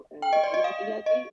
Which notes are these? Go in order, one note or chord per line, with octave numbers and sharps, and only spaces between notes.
G5
D#5
D5
D#5
F5
D#5